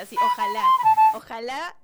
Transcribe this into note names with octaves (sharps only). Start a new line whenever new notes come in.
B5
B5
B5
C6
B5
A5
A5